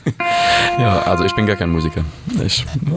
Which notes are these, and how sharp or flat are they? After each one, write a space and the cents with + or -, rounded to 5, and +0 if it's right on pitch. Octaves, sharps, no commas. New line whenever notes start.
F4 +0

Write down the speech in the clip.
ja, also ich bin gar kein Musiker. Ich,